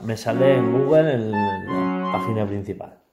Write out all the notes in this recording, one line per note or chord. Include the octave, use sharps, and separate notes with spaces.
F#3 C#4
A5
F#3 C#4 C6
C6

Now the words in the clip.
Me sale en Google en la página principal.